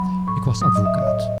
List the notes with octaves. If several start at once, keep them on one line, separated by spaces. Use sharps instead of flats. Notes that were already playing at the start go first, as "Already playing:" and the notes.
Already playing: F#3 B5
A2 C#6
F#3 D#6
D#5
E5
A2
C#5
D#5